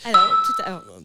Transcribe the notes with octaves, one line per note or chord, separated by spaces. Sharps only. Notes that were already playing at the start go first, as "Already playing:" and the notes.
E6